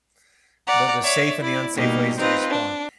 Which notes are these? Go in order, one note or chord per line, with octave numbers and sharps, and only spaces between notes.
D5 F#5 A#5
C#5 D5 E5
E4 D5
B2 G3 A#3 D#4
C4 D#4 F4 B4
D4